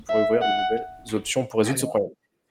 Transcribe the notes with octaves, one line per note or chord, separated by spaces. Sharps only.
E5
F#5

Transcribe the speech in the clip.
pourraient ouvrir de nouvelles options pour résoudre ce problème.